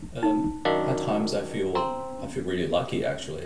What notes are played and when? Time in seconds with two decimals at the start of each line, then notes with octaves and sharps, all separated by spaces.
0.23 D#4
0.65 F#2 D#3 D4 F5
1.75 C4 A#5 C6